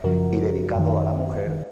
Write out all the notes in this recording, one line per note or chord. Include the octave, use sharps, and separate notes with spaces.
F#2 C#3 F3 F#4 A#4
F#2 D#3
D#3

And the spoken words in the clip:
y dedicado a la mujer